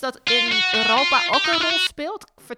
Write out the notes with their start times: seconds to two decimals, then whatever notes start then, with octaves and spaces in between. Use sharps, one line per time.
0.28 F4
0.52 F#4
0.74 F#4
0.98 F4
1.34 G4
1.44 D#4
1.53 E4
1.61 F4
1.70 F#4